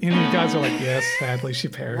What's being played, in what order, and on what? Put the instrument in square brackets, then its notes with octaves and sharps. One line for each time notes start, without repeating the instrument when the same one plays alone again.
[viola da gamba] A3 B3 C#4 [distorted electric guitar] D#4